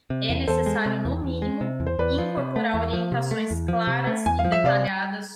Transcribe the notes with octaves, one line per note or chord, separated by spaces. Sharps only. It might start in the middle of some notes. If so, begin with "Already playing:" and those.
C3
E2
E2 A4 C5
G#3
C3
E2
E2
G#3
C3
E2
C5
E2 B4 D5
F3
C3
A3
E2
F3
C3
A3
E2
F3
C3
A3
E2 G#5
F5
F3
E5
C3 D5 F5